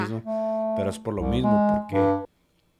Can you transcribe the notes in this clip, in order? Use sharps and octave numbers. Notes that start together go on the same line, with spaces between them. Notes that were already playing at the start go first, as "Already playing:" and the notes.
A3
C2
G#3
G2